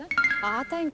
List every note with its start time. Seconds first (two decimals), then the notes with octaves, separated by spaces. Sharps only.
0.11 C#7
0.18 F6
0.24 C7
0.31 G#6